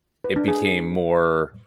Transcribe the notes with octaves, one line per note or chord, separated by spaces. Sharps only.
B4
D4
G#4